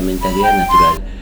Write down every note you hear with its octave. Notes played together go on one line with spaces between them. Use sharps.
B5
G5
C6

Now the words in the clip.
mentalidad natural.